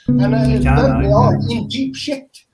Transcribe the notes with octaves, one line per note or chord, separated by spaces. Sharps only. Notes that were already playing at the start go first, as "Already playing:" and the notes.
C#3 B3
C#3
C#2
C#2
C#3
C#3
G#2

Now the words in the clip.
and uh, can, then we are in deep shit.